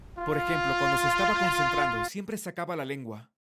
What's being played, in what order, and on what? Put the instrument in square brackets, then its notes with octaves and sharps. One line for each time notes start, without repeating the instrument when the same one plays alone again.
[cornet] F4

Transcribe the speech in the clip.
Por ejemplo, cuando se estaba concentrando, siempre sacaba la lengua.